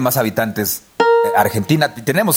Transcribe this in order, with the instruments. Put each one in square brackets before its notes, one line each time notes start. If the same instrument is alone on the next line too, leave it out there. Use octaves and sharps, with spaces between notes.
[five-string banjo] A#4